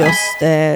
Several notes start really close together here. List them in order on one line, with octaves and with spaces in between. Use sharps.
G#5 B5 D#5